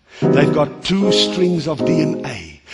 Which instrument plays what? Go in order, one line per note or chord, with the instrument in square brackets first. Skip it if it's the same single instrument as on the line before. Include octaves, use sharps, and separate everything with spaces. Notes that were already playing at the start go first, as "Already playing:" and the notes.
[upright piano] C3 D#3 F#3 B3
G#3 C4 D#4 G#4
B2 G#3 C4 D#4